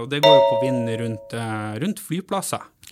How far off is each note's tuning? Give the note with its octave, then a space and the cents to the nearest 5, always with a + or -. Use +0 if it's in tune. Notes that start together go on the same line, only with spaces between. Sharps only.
C#5 +0 E5 +0 A#5 +0